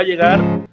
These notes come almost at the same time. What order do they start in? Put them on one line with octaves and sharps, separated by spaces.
G#3 C#3 F3 G#2